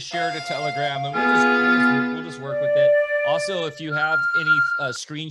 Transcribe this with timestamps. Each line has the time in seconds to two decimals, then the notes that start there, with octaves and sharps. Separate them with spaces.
0.12 F5
1.14 B3 F4 G#4 G#5
2.46 D5
3.91 F6